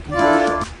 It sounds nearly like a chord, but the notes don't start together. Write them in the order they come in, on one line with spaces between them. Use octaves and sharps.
D5 F4 E4 D4 A4